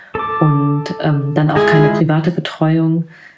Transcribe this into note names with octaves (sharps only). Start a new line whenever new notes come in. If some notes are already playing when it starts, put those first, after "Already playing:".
A4 D6
G#3 E4 F4 G#4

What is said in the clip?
und ähm, dann auch keine private Betreuung.